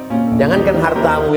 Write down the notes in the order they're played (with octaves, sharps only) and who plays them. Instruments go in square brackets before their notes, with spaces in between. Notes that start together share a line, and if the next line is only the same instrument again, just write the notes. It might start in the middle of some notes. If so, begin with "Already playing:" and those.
Already playing: [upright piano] C4 D#4
[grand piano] A#2 [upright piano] C#4 F4
[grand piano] A#1
[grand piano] D#2 [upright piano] D#4 G4
[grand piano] D#3
[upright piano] C5
[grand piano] D#2 [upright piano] G4 A#4